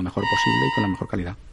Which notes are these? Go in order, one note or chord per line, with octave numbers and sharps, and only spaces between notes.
A#5 B5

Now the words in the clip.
mejor posible y con la mejor calidad.